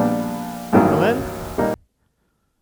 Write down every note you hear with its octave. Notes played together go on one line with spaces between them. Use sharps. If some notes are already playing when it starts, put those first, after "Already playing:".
Already playing: A#1 A#2 G3 B3 D4
A1 G2 D#3 F#3 A#3
A#2 G3 A#3 D#4